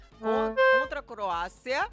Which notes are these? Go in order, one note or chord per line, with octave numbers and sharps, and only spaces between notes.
A3
C5